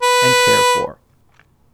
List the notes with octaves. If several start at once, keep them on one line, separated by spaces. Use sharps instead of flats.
B4